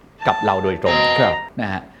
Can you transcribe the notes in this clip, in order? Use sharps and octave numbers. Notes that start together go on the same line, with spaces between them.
A5
B2 C4 A#5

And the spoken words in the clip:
กับเราโดยตรงครับนะฮะ